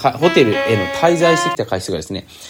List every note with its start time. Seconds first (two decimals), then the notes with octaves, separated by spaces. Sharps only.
0.22 E4
0.52 C#4
1.21 F4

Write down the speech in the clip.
ホテルへの滞在してきた回数がですね、